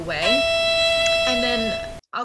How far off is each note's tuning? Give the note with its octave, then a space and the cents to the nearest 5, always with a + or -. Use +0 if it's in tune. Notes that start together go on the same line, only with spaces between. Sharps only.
E5 +10